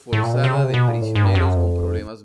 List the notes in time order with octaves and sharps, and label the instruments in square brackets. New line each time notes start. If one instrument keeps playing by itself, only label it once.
[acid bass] A2
A#2
B2
C3
C#3
C3
B2
A#2
A2
G#2
G2
F#2
F2
F#2
F2